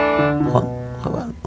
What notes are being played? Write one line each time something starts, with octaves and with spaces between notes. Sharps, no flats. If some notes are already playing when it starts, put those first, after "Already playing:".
Already playing: E3 A3 D4
D3
D3
B2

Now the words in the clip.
נכון? חבל.